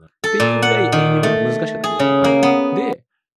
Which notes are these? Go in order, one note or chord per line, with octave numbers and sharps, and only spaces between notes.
A4
A#2
F#5
D#3
A3
G#4
C#3
A#3
B3